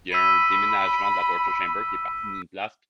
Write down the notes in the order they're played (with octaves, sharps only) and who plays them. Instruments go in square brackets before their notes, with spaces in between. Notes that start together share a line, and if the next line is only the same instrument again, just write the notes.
[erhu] B5 [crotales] E6 B6 D#7